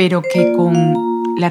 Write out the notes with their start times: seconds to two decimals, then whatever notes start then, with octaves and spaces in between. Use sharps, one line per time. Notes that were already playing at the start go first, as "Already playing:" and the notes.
0.24 C5
0.34 A#3 F4 D5
0.75 F5
0.95 A#5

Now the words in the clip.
pero que con la